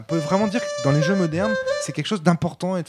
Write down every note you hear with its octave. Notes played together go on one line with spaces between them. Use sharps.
D5
D5
C5
D5
C5
C5
D5